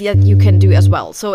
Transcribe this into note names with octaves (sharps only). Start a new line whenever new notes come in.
G2